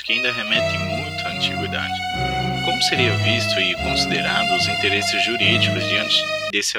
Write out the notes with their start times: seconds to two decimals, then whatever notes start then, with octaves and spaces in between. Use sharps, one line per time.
0.10 D#5
0.50 F#2 D#3 F#3 E5
0.90 F5
1.31 F#2 C#3 F#3
1.73 F#5
2.13 C2 C3 D#3 F#3
2.53 F#5
2.95 G#2 E3 E5
3.76 D2 C#3 F#3 F5
4.17 F5
4.57 G2 E3
4.98 F5
5.39 G#2 D#3 F#3 E5
5.80 D#5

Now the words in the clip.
que ainda remetem muito à antiguidade. Como seria visto e considerado os interesses jurídicos diante desse